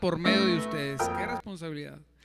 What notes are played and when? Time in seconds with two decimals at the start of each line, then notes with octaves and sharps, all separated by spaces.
0.24 A2 A3 B3 C#4 E6 A#6
0.99 F2 A#3 A4 G5 D#6 F6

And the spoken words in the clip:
por medio de ustedes. Qué responsabilidad.